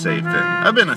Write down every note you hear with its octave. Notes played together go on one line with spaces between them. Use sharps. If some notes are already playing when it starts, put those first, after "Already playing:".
Already playing: E3
E4
F3 F4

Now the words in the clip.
safe thing. I've been in a